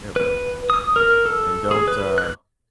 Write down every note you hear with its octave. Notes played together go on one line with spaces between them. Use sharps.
B4
D#6
A#4
A4
G#4
B4
F#6